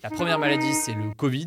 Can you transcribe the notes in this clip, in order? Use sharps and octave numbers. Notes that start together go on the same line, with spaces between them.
D#4
D4
G#4
A#4
D#4